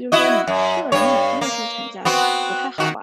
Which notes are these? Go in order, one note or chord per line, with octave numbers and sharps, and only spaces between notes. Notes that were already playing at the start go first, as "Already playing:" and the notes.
E4 F#4 D#5
F#2
G2 C#5
A#3
B3 C4 F#4
D#3 F#4